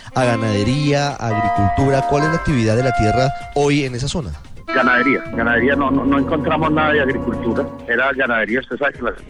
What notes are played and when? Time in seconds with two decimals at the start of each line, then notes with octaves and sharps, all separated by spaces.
0.14 C4
1.30 A#3 D#5 B5
1.78 G3 A#3 D#4
2.19 G3 E4 C5 C6
2.50 D5
2.79 F5
4.69 E4
5.33 F2 C#3 A#3 B3 C#4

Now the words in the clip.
¿A ganadería, a agricultura? ¿Cuál es la actividad de la tierra hoy en esa zona? Ganadería, ganadería, no, no, no encontramos nada de agricultura, era ganadería, usted sabe que las